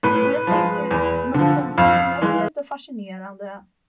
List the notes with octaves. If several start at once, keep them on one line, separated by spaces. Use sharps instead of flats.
A2 B4
F3 G#3
E2
D3 F3
F2 F5
E3 G#3